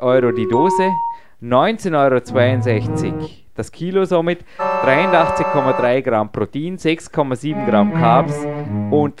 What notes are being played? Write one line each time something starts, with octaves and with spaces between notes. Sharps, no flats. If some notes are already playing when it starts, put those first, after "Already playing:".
F#4
A#5
A2 B3
F1 D#3
F#3 G3 A5 E6
G#3
E3
D3
G#2